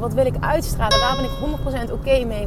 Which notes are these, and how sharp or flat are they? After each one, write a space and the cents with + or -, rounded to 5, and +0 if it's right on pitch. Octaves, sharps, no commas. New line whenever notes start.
C#5 -30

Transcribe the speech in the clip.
Wat wil ik uitstralen? Waar ben ik 100% oké mee?